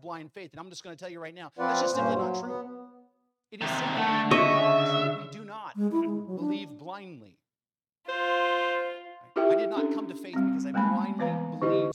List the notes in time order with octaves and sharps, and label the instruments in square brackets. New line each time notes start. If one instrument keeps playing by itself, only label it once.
[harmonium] F3 C4 F4 B4 D5 F#5
G2 A#2 A#3 C#4 C5
F#3
B3
[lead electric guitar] C3 D#3
[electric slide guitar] D3 F#5 [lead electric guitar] A3
[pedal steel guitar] C#3 C#5 C#6 [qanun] D#5 [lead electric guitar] E5
[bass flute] G#3
E4
G#3
F#3
D4
[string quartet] F4 [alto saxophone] C5
[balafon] E4 F4 G4 A#4 E5 G5
C#4 D4 A4
G3 C4
G3 G#3 A#3 B3 B5
E3 B3 B4 F5 A#5
D3 D#4 E4 G4 D#5